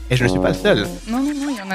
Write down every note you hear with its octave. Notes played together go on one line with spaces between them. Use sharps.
F#2
F3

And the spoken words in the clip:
Et je ne suis pas le seul. non, non,